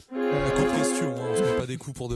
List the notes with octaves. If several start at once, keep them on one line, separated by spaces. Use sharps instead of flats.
C4 F4 G#4 C#5
B3 E4 A4 C5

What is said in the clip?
Euh, Un coup enfin- de question, hein, on se met pas des coups pour de